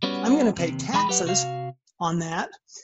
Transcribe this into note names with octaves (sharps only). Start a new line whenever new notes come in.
G3 B3 C#4 F#4
D#2 C3
B1 E2 G#3 G5 B5
F#3 G4 B4 F#5
C3 F#4 F5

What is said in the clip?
I'm going to pay taxes on that